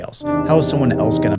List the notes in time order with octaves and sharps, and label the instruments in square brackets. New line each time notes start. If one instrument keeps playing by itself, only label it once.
[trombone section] E2 C3 D#3 D4
D#4